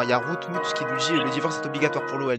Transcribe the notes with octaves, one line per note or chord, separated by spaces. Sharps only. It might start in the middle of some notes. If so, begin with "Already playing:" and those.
Already playing: C#3 F#3 A#3 G#4 B4 D#5
C#5 F5
D#3 G#3 B3 B4 D#5
B4 D#5
B4 D#5
D#3 G#3 B3 C#5 F5
C#3 F3 A#3 B4 D#5
B4 D#5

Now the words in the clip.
Hein. Il y a Rootmoot qui nous dit le divorce est obligatoire pour l'OL.